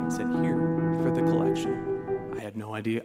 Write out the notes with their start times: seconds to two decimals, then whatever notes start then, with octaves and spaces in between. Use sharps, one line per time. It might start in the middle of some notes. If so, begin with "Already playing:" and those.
Already playing: E3 B3
0.13 B3
0.34 E3
0.56 E3
0.78 E3
0.99 E3
1.21 E3
1.43 G4
1.65 G4
1.86 G4
2.07 G4